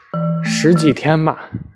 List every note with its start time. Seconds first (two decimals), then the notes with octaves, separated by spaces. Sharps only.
0.14 E3
0.46 A3
0.76 E3